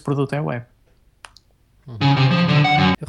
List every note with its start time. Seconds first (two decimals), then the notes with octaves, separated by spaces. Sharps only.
2.01 C#3
2.17 C3
2.31 F3
2.48 D3
2.64 F#5
2.78 F#2